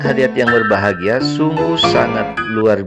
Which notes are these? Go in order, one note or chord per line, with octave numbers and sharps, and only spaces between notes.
A3 B3
E6 F6 G6 A6 A#6
D3
E4 G#4 B4 A5
A1 F3 G#3 F5 D6 D7
D#6 F#6 G#6 D7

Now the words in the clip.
hadirat yang berbahagia, sungguh sangat luar